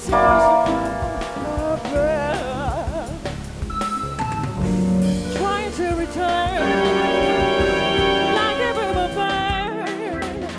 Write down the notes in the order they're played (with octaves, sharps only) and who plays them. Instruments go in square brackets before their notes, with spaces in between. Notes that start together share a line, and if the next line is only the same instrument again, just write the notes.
[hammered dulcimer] E3 A#3 D5 D6
[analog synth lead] E6
A5
F#3
B4
[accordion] F#2 G3 [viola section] C#5 G5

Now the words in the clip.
salvation from above. Trying to return like a river burn.